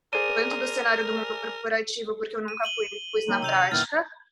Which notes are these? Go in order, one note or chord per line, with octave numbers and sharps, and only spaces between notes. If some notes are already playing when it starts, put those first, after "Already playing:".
G#4 A#4 C5 D5 D#7
D#7
D#7 F#7 G7
D#3 F#3 G3 A#3 D#4
C3 E6 G6 F7
F#1 A#2 D3 D#3 B3 E4 F6 A6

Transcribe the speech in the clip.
quanto do cenário do mundo corporativo, porque eu nunca pus na prática.